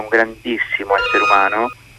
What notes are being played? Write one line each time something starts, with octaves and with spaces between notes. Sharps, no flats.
B4
F6
D#6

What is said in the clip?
un grandissimo essere umano